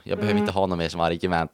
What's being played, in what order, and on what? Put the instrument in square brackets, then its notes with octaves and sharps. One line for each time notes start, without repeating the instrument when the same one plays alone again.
[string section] G#3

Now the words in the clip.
Jag behöver inte ha någon mer som argument.